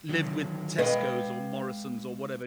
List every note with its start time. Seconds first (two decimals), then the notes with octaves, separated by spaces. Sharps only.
0.09 D3 D#3 F#3
0.78 G#3 B4 D#5 F5 G5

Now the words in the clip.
live with Tesco's or Morrison's or whatever